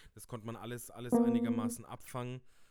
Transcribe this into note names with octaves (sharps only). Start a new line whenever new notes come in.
A#3 B3